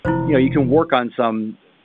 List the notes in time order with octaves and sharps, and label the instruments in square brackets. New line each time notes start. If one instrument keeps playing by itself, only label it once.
[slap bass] F1 E3 [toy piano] E4 F4 C5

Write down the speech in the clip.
you know you can work on some